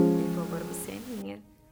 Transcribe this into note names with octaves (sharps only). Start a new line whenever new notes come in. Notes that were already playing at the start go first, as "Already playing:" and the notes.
Already playing: F3 G#3 C#4